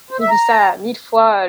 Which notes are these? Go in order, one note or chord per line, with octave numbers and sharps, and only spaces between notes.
C5
E5
A#5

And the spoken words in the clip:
il vit ça mille fois.